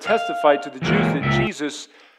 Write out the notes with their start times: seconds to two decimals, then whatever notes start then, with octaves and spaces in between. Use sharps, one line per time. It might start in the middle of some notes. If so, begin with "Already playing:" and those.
0.07 F5
0.82 E3 F#3 G#3 A#3
1.21 C#2 A#2 E5